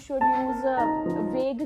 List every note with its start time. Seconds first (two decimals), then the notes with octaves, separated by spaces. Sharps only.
0.21 C4 A5
0.48 A#4
0.77 D#4 A#5
1.06 F3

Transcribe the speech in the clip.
should use uh, vague